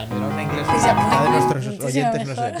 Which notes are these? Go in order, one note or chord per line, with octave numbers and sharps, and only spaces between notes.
G#2
D#3
G#1
G#1 G#5 B5
F#5 A#5
G#2
G#5 B5
D#3 A#5 C#6
B2 G#5 B5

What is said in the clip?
La mencionamos en inglés y la mitad de nuestros oyentes no se mejor.